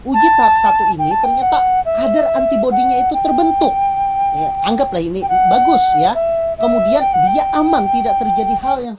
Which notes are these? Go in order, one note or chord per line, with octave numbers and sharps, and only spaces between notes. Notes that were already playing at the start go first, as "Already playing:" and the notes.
A5
G5
A5
G5
F#5
E5
F#5
G5
G5
F#5
E5
E5
G5
F#5
G5
G5